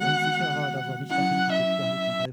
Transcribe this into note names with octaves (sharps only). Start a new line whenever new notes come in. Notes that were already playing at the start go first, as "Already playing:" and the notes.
Already playing: D#3 G#3 B3 F#4 F#5
F#3 C#4 E4 F#5
E5